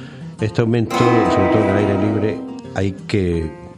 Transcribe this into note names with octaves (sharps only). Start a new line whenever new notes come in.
A#2 B3 C4 D#4 E4